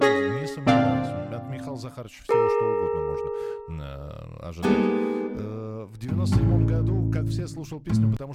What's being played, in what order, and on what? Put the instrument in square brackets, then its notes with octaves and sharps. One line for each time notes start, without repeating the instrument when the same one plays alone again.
[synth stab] C#4 G#4 A#6 B6
G1 A#2 C4 D4 D5 F5
[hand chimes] G#4 A#4 A#5
[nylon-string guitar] G3 G#3 A#3 B3 D#4 A4
[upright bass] G1
A1 C#3
A2